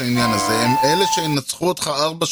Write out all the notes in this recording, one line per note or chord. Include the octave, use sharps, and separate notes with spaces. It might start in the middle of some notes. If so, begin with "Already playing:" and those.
D4 E4 B4 F5 F#5 C6
A5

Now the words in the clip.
העניין הזה. הם אלה שינצחו אותך